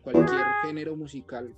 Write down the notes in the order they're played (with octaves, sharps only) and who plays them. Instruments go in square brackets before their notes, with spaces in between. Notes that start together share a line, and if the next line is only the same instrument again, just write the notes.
[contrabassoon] E2 [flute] F#4
[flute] G#4
F#4
G#4